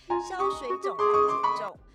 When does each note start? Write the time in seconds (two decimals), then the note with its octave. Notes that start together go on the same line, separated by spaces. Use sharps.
0.10 F4 G#5 A#5
0.39 G4 C#6 D#6
0.70 F#4
0.84 G4
0.99 G#4 C6 D6
1.14 C#6 D#6
1.28 C6 D6
1.43 B5 C#6